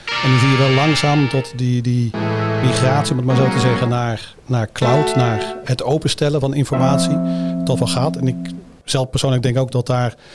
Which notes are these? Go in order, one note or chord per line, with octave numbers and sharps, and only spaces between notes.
A#4 D5
A2 E3 G#3
F#3 G#3 A#3 C#4
A3 F#4 E5 F#5
F3 C4 E5